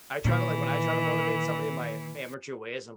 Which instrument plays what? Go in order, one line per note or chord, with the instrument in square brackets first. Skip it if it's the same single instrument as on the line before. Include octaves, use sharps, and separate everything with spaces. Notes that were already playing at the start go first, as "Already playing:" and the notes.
[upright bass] A#2 D#3 [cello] E3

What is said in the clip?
I try to like when I try to motivate somebody in my amateur ways, I'm